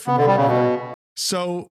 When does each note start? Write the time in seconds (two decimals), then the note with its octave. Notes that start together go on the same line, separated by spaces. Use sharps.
0.07 B3
0.17 D3
0.27 G3
0.37 C#3
0.47 B2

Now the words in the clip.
from one another. So